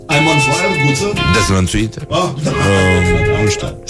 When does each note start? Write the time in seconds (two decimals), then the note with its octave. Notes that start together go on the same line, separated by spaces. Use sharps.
0.11 A4
1.17 F4
2.49 G#4